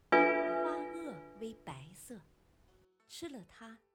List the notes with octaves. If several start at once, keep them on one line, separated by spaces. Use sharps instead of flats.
D4 F4 A4 B4 E5 G#5